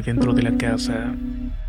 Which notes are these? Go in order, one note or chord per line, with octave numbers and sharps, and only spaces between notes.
B3 C#4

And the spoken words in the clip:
dentro de la casa.